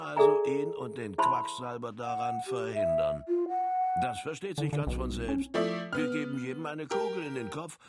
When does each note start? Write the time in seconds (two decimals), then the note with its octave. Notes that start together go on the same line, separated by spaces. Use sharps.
0.16 G#4 A4 D5 E5 G#5 A#5
1.18 E4 C5 E5 A5 B5 C6
2.03 F#5
2.47 G4
2.74 E5
3.28 F4
3.49 F#5
4.58 D3
4.73 D3
4.87 B1
5.29 C#4
5.54 F3 A3 E4 D5 E5
5.93 B3 F6
6.91 G4 A#4